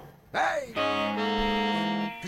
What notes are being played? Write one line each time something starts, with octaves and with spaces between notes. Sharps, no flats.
G#2 C#4 D#5
A#3 A4
E3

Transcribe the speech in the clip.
Ehi! Ti